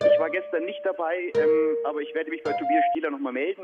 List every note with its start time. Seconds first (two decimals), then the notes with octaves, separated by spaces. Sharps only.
0.01 D5
1.35 A#4
2.45 F5